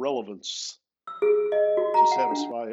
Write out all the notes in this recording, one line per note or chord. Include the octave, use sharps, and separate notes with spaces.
E6
G#4
D#5
F#4
A#5
F#5
D4